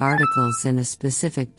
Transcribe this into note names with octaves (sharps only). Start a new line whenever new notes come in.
C7
G#5
A6
E6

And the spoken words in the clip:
Articles in a Specific